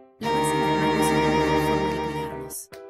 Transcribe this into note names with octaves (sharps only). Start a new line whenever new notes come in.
D2 D#3 G4 A#4